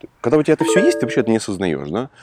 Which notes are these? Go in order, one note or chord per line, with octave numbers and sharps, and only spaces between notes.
E4
A4
D5